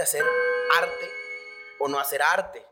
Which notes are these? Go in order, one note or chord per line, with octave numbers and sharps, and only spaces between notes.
G#4 B4 C6 G6 C#7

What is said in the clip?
hacer arte o no hacer arte.